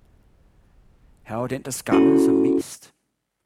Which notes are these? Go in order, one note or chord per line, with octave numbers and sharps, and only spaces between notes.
C#4 E4 F#4 A4